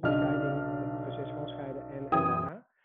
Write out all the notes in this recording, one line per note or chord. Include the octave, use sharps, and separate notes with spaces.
B1 C#3 D4 D#4 F6
F#2 E3 G5 D#6 G#6